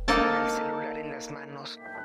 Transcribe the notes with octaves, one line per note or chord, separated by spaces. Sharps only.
A#3 D#4 A4 A#4 A5